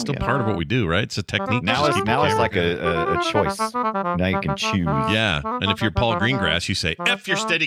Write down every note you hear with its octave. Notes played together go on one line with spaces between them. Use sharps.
G3
G3
C4
B3
C4
E4
F4
G4
A4
B4
A4
G4
F4
G4
F4
E4
D4
G3
A3
B3
A3
G3
F3
G3
G3
A3
G3
A3
A3
B3
A3
G3
G3
F3
G3
G3
F3
G3
G3
A3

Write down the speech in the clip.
still yeah. part of what we do, right? It's a technique. Now Just it's keep now it's like a, a, a choice. Now you can choose. Yeah, and if you're Paul Greengrass, you say, "F your steady